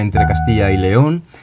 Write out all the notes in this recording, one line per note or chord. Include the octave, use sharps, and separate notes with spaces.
D#2 F#5